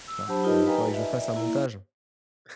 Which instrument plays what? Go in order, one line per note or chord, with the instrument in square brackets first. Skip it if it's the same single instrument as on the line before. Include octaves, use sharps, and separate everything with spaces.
[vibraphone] E6
F#3 D4 G4 C5 A5 B5
D#4 F4 G4 A#4 B4 D#5
B4 D#5 F5 G5 G#5 A#5
D5 E5
A#3 E4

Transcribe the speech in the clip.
Tu vois Bah, Il faudrait que je fasse un montage.